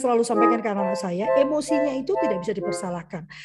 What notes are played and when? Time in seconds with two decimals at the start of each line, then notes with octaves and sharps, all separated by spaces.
0.32 E4 G#4 C5 D#5
0.77 C5 E5 A5
1.22 C5 E5 A5
1.67 C5 E5 A5
2.13 C5 E5 A5
2.59 F4 G#4 C5 F5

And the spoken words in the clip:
selalu sampaikan ke anak saya, emosinya itu tidak bisa dipersalahkan.